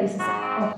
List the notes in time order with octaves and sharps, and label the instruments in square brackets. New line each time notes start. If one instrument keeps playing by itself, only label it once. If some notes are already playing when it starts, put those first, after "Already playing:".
[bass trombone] G#2 [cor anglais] F#4
[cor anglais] C4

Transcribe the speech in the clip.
ist es auch